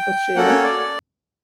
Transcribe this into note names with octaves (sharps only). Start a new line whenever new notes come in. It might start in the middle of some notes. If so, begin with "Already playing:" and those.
Already playing: G5
A#3 C#4 F#4 A4 F#5
C#5
D5